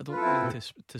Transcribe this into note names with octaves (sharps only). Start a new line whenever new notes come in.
C4 E4 F4 A4 B4